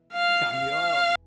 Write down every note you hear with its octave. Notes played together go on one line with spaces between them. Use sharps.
F5
F5